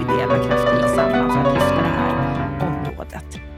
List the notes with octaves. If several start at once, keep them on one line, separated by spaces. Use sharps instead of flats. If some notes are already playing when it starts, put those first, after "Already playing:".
Already playing: B2 D3
G3 B4
B2 C#5
B3 D5
D5
B2
D5
G3 E5
B3 F#5
B4
C#3
C#5
F#2
D5
E3
B3
C#3
G2
D3